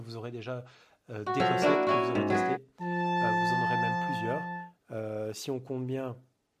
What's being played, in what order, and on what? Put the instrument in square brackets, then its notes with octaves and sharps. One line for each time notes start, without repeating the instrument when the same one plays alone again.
[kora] F#4
F3 F#3 A4 E5
A#3 D4 E4 F#4
C#4 E4 F#4
G#2
F#3 G#4 B4
[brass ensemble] F3 A5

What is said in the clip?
vous aurez déjà des recettes que vous aurez testées. vous en aurez même plusieurs. si on compte bien,